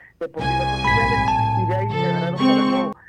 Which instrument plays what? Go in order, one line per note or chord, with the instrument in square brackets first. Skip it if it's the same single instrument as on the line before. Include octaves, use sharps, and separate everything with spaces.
[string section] C2 G#5
[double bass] A#1 G#2 [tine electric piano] B5 B6
[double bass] A2 [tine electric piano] A5
[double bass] C#3 F3 [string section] A4
[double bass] G#3 [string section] C4 C#6